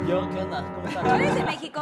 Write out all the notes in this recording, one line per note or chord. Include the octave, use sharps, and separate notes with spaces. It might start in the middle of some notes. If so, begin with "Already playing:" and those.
Already playing: F#1 F2 D3 F#3
F1 D#2 D#3 F#3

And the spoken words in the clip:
Yo, ¿qué onda? ¿Cómo estás? Tú eres de México.